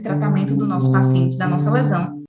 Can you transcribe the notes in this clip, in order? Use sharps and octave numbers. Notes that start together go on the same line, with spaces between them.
D3
C#3
C3
D3